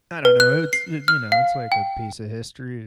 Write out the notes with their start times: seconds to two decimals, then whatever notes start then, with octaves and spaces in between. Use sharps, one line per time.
0.25 B4
0.40 F#6
0.73 C7
1.08 F6
1.32 F5
1.72 G5